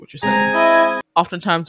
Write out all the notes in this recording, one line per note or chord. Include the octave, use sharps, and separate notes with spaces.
G#3 C4 G#5 A#5
E4 D#5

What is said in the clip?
what you're saying. Oftentimes